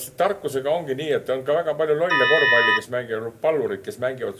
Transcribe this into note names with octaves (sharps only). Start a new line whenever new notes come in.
B5 D#6 A6 A#6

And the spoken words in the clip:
tarkusega ongi nii, et on ka väga palju lolle korvpalli, kes mängivad, pallurid, kes mängivad